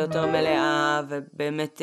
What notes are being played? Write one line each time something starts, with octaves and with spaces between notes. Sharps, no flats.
D#5
G4
C4
E4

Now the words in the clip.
יותר מלאה, ובאמת